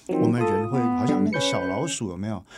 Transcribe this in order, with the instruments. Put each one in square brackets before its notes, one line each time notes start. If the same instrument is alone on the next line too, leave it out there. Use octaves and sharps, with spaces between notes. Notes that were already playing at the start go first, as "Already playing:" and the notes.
[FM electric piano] D#3 F3 F#3 [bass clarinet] C4
[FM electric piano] F4 D#6 [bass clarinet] A4
[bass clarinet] B3
[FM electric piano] G2 D3
[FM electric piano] C#4 G6 C#7 [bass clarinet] B4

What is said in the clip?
我们人会好像那个小老鼠有没有？